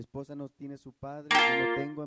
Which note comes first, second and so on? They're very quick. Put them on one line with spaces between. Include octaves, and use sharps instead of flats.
A#3 G4 F4